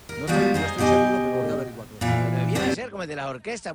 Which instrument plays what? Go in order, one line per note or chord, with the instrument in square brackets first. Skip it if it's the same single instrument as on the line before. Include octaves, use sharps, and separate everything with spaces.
[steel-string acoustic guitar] A#4
F3 G3 G#3 B3 F#4
D#4 G#4 C5
B2 E4 G4 D#5 G#5
A#2 E3
F#3 G3 B3 C4 D4